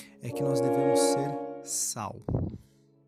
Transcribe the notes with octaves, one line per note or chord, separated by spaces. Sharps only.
C#4 D4 F4 A#4 C#5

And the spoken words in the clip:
é que nós devemos ser sal.